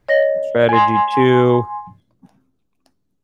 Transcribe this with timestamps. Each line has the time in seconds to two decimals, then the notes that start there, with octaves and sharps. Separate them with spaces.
0.09 C#5 D#5 A#6
0.69 G#5 C6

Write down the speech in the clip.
Strategy two: